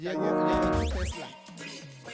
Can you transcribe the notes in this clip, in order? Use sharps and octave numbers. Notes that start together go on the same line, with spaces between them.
D#3 F#3 A#3 D#4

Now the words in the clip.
llegó, llegó en su Tesla.